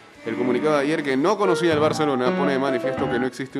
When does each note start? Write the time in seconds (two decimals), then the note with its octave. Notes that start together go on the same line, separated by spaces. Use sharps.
0.20 D#3 G#3 B3 D4 D#4
1.44 A#4
1.71 A#1
1.95 G5
2.26 F#3
2.44 E5
2.68 E4
2.84 C4
2.97 D2
3.11 F#6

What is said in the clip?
El comunicado de ayer que no conocía el Barcelona pone de manifiesto que no existe